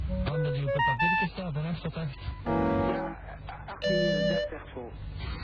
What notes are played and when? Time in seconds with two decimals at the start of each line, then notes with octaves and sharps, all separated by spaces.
0.06 F#3
0.32 B4
0.66 C#5
0.79 A#5
0.99 A5
2.46 E3 F#3 G#3 A#3 C#4 B4
3.84 E3 G3 D5